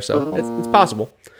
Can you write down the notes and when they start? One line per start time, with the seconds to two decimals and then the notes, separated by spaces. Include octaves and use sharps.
0.13 D3
0.19 C#3
0.25 D#3
0.32 F#2
0.38 A#2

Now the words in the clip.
So it's it's possible,